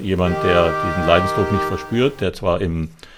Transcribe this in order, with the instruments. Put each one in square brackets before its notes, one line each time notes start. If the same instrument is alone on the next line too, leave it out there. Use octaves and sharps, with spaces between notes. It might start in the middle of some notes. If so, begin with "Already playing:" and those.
[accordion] D#3 G4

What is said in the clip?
Jemand, der diesen Leidensdruck nicht verspürt, der zwar im